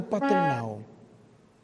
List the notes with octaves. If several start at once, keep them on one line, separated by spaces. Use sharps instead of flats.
C#4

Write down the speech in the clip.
paternal.